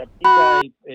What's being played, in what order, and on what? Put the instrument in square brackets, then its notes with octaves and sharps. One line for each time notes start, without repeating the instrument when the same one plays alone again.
[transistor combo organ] F#4 [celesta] B5